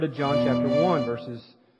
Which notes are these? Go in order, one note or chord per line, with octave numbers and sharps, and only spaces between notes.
E2 B2 D5
D5